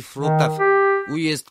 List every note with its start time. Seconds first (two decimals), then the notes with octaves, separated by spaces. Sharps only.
0.19 D#3
0.58 G4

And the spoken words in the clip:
фруктов. Уезд